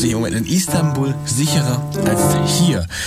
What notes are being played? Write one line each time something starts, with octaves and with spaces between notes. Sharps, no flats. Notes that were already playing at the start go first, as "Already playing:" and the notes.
Already playing: E3
D3
D3
G3
F3
E3
D3